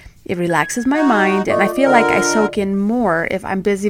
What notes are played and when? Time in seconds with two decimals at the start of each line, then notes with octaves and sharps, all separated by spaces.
0.50 G#6
0.93 D#4 F#4
1.48 A3 F4 D5 D#5
1.85 D3 A#4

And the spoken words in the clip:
It relaxes my mind, and I feel like I soak in more if I'm busy